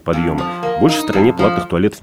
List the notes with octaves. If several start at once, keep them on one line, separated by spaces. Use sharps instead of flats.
F2
F3
A#3
D#4
F2
F3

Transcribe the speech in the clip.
подъема. Больше в стране платных туалетов